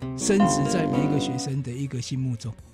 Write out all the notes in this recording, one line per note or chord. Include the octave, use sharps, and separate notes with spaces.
C3
B1 F#3
G1 D#2 C#3 F5 C6
A#3
B3 C#4 D#4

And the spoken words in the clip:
升值在每一个学生的一个心目中。